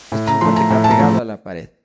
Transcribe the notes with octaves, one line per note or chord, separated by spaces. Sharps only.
A2
A#5
F3 A3 C6
A#5
A2
A5
A#5
F3 A3